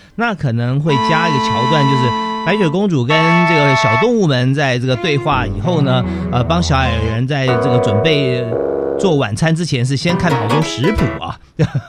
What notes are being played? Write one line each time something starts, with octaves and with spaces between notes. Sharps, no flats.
A3 B5
E5 A5 C#6
F4
E1 G2
B2 F#3
E2
G#3 C5
F#2 B3 F#5
C#2
B1 F#2 G3
A#2 D3 D#3 C#4 A#4
A#3 B3 F#4 D5 G#5 A5
E4 G#4
E4 B4
C#2 A2 E3 A3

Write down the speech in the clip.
那可能会加一个桥段，就是白雪公主跟这个小动物们在这个对话以后呢，呃，帮小矮人在这个准备。做晚餐之前是先看了好多食谱啊，